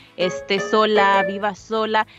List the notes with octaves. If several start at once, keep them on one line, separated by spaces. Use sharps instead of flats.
G#4 C#5
G#4 D5
A4 D5
D5